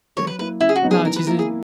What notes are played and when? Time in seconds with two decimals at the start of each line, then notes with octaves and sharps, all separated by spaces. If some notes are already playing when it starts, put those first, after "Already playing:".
0.16 F#3 C#5
0.27 B4
0.38 A#3 E4 B4
0.60 C#3 E4
0.69 G#4
0.76 F#4
0.82 F#3 B3 D#4
0.91 G#4
1.05 E3 A#4
1.16 B4
1.27 A#3 E4 A#4
1.39 G#4